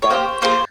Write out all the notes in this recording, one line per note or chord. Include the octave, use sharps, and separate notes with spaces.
C#5
A#3 E4 G4 C5
A#3 F4 G#4 C5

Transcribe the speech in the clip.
But